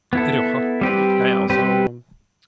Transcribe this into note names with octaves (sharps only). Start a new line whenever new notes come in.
B3 E4 A4
G3 C4 G4 B4
G3 C4 G4 B4